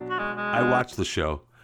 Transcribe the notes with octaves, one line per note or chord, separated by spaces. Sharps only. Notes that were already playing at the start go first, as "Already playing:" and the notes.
Already playing: B2 F#3 D4
F#4
G#3
G#3
A#2 F#3 B3 D4 F4